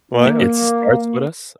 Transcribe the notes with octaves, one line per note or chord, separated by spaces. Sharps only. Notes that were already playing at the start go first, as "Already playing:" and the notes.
A#3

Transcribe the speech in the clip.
ouais, puis It Starts With Us.